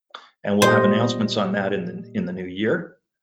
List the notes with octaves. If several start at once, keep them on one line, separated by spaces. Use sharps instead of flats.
A#2 G3 C5 D#5